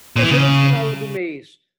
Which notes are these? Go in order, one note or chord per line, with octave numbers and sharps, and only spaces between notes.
A#2
E3
C#3